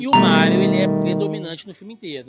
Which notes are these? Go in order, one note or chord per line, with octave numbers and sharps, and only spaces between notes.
B2 D#3 G3 A3 A#5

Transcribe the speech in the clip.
E o Mario, ele é predominante no filme inteiro.